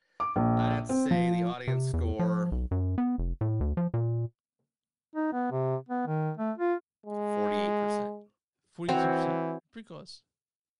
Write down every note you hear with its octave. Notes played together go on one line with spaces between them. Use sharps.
D6
A#1
C4
F3
C3
E2
F3
B1
F#2
B3
F1
A2
D2
F3
A#2
D#4
B3
C3
B3
D#3
A3
F4
G#3
E3 C4 F#4 C#5